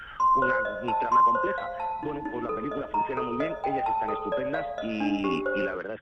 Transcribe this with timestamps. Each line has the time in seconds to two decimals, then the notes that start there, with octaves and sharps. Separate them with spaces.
0.20 C6
0.42 C5
0.65 D#5
0.88 A5
1.12 C6
1.35 C5
1.58 F5
1.80 A5
2.03 D#4
2.25 D#4
2.49 A4
2.71 D#5
2.94 A#5
3.17 A4
3.40 D#5
3.64 G5
3.86 A5
4.08 A4
4.32 D5
4.54 F5
4.78 D#5
5.00 D4
5.24 G4
5.46 C5